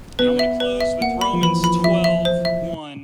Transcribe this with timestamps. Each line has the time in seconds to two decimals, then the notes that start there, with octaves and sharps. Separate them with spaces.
0.19 B3 B4
0.39 E5
0.60 B4
0.81 E5
1.01 A#3 F#5
1.21 B5
1.33 F3
1.42 E3 B5
1.63 F3 B5
1.84 F3 E5
2.04 E5
2.25 C5
2.45 E5